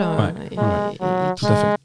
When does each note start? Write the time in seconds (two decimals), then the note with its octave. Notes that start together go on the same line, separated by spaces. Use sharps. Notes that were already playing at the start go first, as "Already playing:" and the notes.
Already playing: G#3
0.57 G#3
1.01 F#3
1.44 G#3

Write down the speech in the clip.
euh, Ouais, et, ouais. et- et Tout à fait.